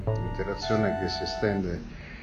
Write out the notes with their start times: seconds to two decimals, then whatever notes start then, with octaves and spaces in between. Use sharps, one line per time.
0.07 A2 D4 A#5
0.62 E5 F#5 A5